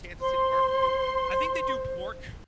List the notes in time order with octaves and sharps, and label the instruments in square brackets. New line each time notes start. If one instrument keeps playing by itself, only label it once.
[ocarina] C5 [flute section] C6